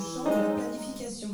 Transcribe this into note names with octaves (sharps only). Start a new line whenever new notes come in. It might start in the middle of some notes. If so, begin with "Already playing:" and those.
Already playing: E3
G#3 C4 D#4